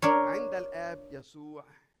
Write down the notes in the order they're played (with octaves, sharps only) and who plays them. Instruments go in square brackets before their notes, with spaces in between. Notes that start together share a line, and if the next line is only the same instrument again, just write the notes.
[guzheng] D4 A#4 C#5